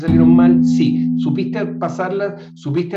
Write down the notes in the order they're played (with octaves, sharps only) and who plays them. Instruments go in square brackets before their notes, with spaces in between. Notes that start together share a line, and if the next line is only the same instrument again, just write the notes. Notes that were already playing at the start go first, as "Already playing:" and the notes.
[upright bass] E3 B3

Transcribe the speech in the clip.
salieron mal? Sí. ¿Supiste pasarlas? ¿Supiste